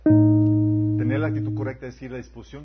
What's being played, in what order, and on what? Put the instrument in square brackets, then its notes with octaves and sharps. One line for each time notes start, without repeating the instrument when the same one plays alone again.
[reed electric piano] A2 D#4